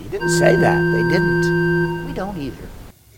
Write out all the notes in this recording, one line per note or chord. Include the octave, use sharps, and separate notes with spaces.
E3 F4 A#5 G6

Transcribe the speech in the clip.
He didn't say that. They didn't. We don't either.